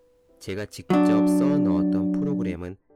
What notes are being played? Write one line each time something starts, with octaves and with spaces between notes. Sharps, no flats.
F#3 D4